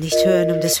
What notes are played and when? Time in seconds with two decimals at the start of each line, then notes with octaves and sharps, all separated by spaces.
0.12 F4 A#4 D#5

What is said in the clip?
nicht hören um des